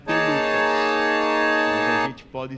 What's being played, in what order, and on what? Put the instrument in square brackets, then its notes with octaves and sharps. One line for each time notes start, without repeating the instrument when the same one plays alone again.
[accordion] A#3 D#4 G#4 C#5 A5